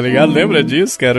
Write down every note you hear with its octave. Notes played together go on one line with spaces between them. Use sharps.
E3 G3 A#3 D#4